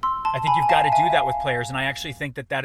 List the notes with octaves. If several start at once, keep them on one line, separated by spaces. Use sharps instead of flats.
C6 E6
A5 C6
G#5 B5
G#5
F5 A5
E5 G#5
E5
F5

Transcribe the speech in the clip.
I think you've got to do that with players, and I actually think that that